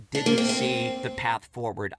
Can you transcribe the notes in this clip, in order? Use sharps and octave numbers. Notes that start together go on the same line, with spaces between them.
D4
A#3
C4
C4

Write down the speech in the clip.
didn't see the path forward.